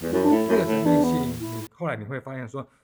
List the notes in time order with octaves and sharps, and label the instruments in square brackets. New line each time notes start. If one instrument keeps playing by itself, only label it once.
[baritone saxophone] E2
[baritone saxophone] F#2 [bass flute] E4
[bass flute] D4
[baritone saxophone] A2 [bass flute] E4
[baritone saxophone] F#2
A2
[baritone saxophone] E2 [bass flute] D4
[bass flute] B3
E4